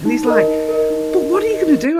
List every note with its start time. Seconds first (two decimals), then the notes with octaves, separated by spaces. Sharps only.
0.05 D#4
0.26 A#4 D#5
0.48 D#4
0.69 A#4 D#5
0.90 D#4
1.12 A#4 D#5
1.33 D#4
1.54 A#4 D#5